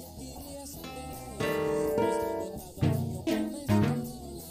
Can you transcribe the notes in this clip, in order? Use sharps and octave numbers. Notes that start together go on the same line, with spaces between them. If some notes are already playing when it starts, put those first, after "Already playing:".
C4
D#3 G3 A3
E4 A#4
G2 C3 D#3 A3 A#3
A3 C4 D#4 E4
G#2 G#3 D#4 F4 A#5 D#6
D3 D#3 A#3 B3